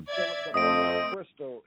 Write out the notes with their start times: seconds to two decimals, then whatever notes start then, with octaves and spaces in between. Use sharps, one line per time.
0.10 D5 E5 G#6
0.54 F2 A3 C4 D#5 D#6 D7